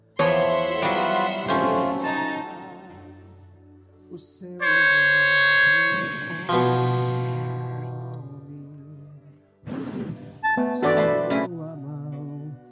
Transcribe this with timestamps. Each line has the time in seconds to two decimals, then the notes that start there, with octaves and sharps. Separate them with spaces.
0.19 E2 F3 C#5 E5 F#5 C6 C#7
0.82 F#3 G3 B3 F4 F#4
1.48 F2 A3 C#4 F4 C5
2.03 D#4 A5
4.61 C5 C#5
6.49 B2 F3
10.44 A5
10.57 A3 B3
10.83 G2 E3 D4 F#4 A4 D5
10.97 A3 B4 C5
11.30 C#3 A3 E4 G#4